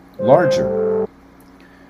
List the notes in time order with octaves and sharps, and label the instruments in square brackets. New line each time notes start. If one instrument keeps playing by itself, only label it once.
[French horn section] A2 G3 C5
A4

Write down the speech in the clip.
larger.